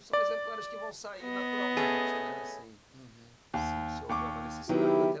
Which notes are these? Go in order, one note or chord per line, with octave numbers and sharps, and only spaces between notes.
D5
B3 D#5
A3 C#4 G#4
D#2
D#2 C#6 D6
D#3 F#3 B3 E4 G4